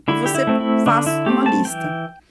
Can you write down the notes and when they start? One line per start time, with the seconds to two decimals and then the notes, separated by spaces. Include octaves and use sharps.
0.08 D3 E4
0.26 G4
0.35 E4
0.47 A3 C4
0.60 E4
0.86 D3 D4
1.07 E4
1.26 A3 C4 G4
1.46 A5
1.65 E3 G5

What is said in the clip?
E você faz uma lista.